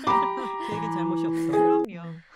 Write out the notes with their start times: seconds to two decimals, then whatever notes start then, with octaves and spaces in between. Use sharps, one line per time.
0.07 G4 A#5 B5 D6
0.72 E3
1.53 G#4